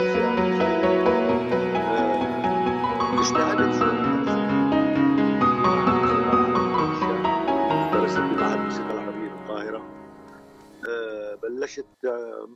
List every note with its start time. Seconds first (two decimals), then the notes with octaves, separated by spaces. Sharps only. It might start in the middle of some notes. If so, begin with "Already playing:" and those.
Already playing: F#3 B4
0.14 A#3
0.37 F#3
0.60 E4 B4
0.83 F#3 C#5
1.06 A#3 B4
1.29 B2 A#4
1.51 F#3 B4
1.75 E4 G#5
1.98 B3 G#5
2.21 B2 G#5
2.44 F#3 G#5
2.66 B2 G#5
2.84 B5
2.89 A#3
3.00 C#6
3.12 B2
3.18 C#6
3.35 D#4 E6
3.58 B2 F#6
3.81 A#3 E6
4.04 C#3
4.27 G#3
4.49 C#3
4.72 D#4
4.95 C#3
5.18 G#3
5.41 B2 D#6
5.64 F#3 C#6
5.87 B2 E6
6.03 E6
6.09 A#3 D#6
6.33 B2 D#6
6.55 F#3 C#6
6.74 B5
6.78 D#3 C#6
7.01 F#3 B5
7.24 E4 A#5
7.48 C#4 G#5
7.70 D#3 A#5
7.92 F#3 E6
8.15 C#3 F#6
8.38 G#3 E6